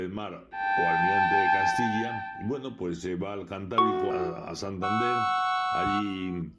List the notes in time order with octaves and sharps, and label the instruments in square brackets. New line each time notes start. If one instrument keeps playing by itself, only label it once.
[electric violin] G5 A5
[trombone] F#4 [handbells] C#6
[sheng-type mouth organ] F#5 C#6 E6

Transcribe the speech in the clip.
del mar o almirante de Castilla. Y bueno, pues se va al Cantábrico, a, Santander. Allí